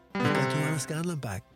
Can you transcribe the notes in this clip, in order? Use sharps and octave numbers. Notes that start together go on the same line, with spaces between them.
G3
B3
D3
G3
C3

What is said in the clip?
we've got Joanna Scanlon back.